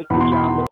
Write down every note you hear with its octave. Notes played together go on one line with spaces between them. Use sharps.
E2 B2 B5
C6
B5